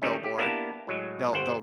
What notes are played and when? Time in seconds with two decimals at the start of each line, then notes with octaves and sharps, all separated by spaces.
0.02 D#3 G3 A3 C#4 D#4
0.24 G4
0.38 A#3 B3 D4 E4 G4 A5
0.87 A2 F#3 G#3
1.33 G1 C5 F#5 G5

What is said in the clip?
billboard. They'll they'll